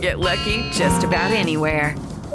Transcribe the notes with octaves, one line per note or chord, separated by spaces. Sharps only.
F#5 C6
F2 G3 A#4
C2 A5